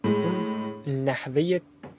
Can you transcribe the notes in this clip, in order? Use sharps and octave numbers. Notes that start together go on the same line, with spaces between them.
A2 G#3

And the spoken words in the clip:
اون نحوه